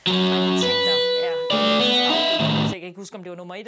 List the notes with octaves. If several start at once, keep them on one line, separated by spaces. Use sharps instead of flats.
F#2 F#3
B4
A3 D5
B3
D#4 E5
A2 D#3